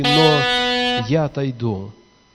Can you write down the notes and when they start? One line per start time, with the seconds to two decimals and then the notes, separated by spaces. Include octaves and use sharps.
0.04 B3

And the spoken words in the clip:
но я отойду,